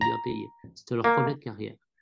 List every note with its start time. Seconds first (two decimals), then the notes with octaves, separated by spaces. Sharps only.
0.01 A#5
1.04 A#3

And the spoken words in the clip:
bien payés. C'est leur projet de carrière.